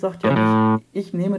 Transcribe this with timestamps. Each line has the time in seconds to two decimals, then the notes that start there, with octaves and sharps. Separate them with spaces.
0.24 A2
0.30 C#3
0.36 A2